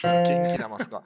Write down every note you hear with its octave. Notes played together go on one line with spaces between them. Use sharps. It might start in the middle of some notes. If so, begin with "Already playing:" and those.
F3